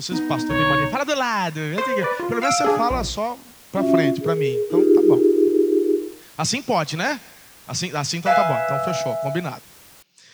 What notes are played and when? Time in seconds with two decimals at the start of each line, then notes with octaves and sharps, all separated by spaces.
0.11 B3 D#4
0.49 B1 B2 C#5
1.78 C5
2.03 B4 D5
2.20 F4
2.42 F5 E6 D7
2.64 D4 G#4
2.91 A#1
3.76 C#4 F4 F#4 E5
4.21 G#4 A#4
4.70 D#4 F4 G4 G#4 A#4
8.26 B4 E5 F5 G#5